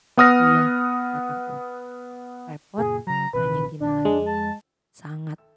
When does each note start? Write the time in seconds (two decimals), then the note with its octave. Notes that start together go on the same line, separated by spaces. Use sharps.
0.17 B3 F#5 D#6 F6 A#6
2.78 F#1 A#2 G#4
3.07 C#3 F#3 A#5
3.33 A#1 C3 E3 B4
3.80 A#1 D4
4.05 F2 G#3
4.26 A5